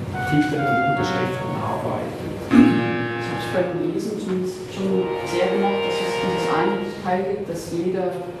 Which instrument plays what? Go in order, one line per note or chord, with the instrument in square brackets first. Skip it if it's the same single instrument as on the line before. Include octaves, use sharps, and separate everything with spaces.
[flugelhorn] F#5
F5
F#3
C#5
[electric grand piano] A#2
[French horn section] D#2 A#2 F3 A#4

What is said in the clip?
Titeln und Unterschriften arbeitet. Ich habe es beim Lesen schon, schon sehr gemocht, dass es dieses eine Teil gibt, dass jeder